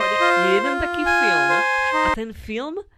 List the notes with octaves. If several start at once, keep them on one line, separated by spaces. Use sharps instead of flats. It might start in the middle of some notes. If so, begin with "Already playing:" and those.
Already playing: C5 D#5
F4
F4
G#5
C5
D#4